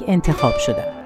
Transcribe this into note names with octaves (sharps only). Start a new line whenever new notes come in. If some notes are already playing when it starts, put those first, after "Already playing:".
F#4
F4
D5